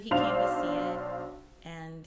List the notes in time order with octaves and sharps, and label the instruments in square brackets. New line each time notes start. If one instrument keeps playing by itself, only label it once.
[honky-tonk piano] B1 D4 C5 D5 F5 F7